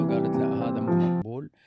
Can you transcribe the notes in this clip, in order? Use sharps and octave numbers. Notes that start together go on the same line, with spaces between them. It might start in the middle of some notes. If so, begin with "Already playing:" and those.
Already playing: C3 E3
G3
C3
C4
F3